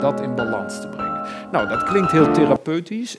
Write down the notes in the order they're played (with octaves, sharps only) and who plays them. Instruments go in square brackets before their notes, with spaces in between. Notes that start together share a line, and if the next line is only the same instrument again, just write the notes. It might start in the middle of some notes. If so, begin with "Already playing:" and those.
Already playing: [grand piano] B2 G#3 C#4 E6
F6
E6
F6
E6
D#6
E6
D3 F3 A3 D4 F4 D#6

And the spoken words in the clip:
dat in balans te brengen. Nou, dat klinkt heel therapeutisch.